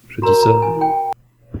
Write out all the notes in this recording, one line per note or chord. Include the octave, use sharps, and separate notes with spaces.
F#4 A#4 C#5 A#5
A#5
G#5
G5